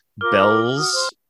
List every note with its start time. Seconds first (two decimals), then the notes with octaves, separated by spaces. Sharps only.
0.21 F4 A#4 D6 F6
0.77 F#4 D#6
0.92 C5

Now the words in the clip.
bell's